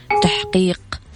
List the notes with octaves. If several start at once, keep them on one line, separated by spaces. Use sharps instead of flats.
G#4 G#5